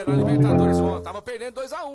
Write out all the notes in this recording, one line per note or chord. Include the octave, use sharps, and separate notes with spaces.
C#3
G#2
D3
D3
F2